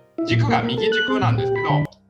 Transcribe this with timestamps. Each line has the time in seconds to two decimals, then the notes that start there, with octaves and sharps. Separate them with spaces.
0.18 E4
0.31 A#2
0.48 A#3
0.63 A#3
0.78 A4
0.92 F#6
1.08 C4
1.22 A#2
1.38 G4
1.56 B5
1.70 D3